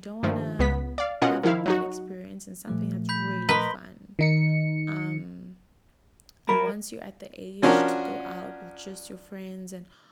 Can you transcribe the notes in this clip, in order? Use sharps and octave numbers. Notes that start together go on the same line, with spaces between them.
G2 D#3 F3 A3
C#2 B3 B6
D5 F5
B2 C#4 F4 A#4 D#5 F#5
D#3 F3 E4 F5
F#3 D#4 F#4
A#2 F3 A3
B5 G6 B6
A#4 B4 D#5 C6 B6 G7
D#3 D#4 C#7
F#3 A#4 B5
F3 C#4 D4 F#4 A#4